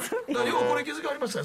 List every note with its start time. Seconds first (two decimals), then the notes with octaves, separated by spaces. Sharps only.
0.37 B2
0.45 A#2
0.53 B2